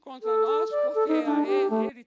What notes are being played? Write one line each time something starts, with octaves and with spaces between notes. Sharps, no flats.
A4
A4
D5
A4
D#4
D4
G4
A3